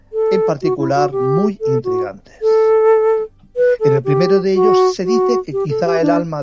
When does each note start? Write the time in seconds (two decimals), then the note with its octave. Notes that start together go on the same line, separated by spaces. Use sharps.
0.13 A4
0.62 F#4
0.78 E4
0.95 F#4
1.12 G4
1.61 A4
1.85 F#4
2.42 A4
3.57 B4
3.80 A4
4.05 G4
4.54 F#4
5.04 F#4
5.53 G4
5.69 A4
5.85 G4
6.01 D4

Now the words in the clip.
en particular muy intrigantes. En el primero de ellos se dice que quizá el alma